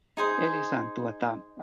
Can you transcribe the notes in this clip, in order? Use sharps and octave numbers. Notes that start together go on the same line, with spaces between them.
D#4 G#4 C5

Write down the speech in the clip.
Elisan tuota,